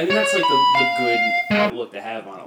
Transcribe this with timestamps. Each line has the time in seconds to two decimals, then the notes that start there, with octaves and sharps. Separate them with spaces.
0.10 C#5
0.43 B5
0.75 F5
1.51 G#3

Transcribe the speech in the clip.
I mean, that's like the the good outlook to have on it.